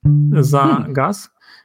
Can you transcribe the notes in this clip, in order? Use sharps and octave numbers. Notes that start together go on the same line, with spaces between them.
D3